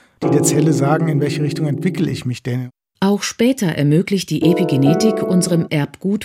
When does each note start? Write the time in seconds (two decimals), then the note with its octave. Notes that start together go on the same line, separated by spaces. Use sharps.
0.22 D3 E3 C#4 E4 F4 G4
4.42 D#4 F4 A4 B4
4.86 G3 A3 F#4 E5 F#5